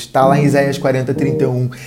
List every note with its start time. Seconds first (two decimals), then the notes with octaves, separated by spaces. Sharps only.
0.22 D3 F3 G#3
1.15 D#3 G3 A#3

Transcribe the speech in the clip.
Está lá em Isaías 40, 31.